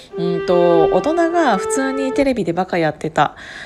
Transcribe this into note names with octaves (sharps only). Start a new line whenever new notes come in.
G4
A4